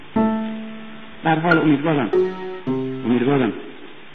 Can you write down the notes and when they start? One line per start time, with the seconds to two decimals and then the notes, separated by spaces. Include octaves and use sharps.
0.16 A3
1.51 F6
2.13 F#3
2.67 C3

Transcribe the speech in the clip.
در حال امیدوارم امیدوارم